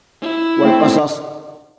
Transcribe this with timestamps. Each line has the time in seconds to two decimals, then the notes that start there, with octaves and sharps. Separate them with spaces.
0.21 E4
0.61 A3 C4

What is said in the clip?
والقصص